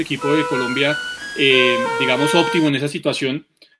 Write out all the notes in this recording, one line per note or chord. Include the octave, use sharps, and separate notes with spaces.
B4 E6
F6
F#6
G#6
C5 G6
A#4 F6
A#4 G6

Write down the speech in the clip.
equipo de Colombia, eh, digamos, óptimo en esa situación.